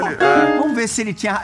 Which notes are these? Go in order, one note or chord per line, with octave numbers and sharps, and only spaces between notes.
F#4 G#4 F5 G#6
D4 D#4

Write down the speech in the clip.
Falei, é. Vamos ver se ele tinha.